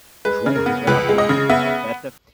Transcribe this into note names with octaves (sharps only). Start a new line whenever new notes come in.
G#3 B4
C#3
A#4
B3
C#2 B4
G#3
D#5
C#3
B3 E5